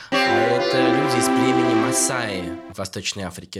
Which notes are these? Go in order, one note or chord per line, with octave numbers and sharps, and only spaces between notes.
C4 F4 G4 B4 C#5
C4 E4 F4 G4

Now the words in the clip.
а это люди из племени Масаи в Восточной Африке.